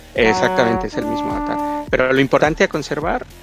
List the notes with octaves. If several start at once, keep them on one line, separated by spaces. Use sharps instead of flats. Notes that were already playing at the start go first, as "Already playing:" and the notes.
F#3
D4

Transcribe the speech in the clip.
Exactamente, es el mismo avatar. Pero lo importante a conservar